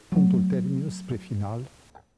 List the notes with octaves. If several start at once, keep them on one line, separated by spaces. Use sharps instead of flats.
F#3 A3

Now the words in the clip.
punctul terminus, spre final,